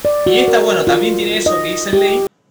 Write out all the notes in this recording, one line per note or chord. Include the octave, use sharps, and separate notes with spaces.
D5
F#4
A#4
F4
D#5
G4